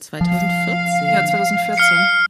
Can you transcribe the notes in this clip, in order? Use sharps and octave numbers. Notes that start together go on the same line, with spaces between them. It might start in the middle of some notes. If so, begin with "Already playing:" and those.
F3 F5
F6 C7 C#7